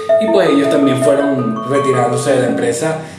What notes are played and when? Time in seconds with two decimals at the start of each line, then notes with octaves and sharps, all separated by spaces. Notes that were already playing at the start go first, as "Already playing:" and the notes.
Already playing: A4
0.09 E5
0.28 E4
0.46 A4
0.65 E5
0.83 A4
1.02 E5
1.20 C#5
1.39 A4
1.56 C#6
1.75 C#6
1.93 A4
2.12 A4
2.30 C#4
2.49 C#4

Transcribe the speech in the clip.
y pues ellos también fueron retirándose de la empresa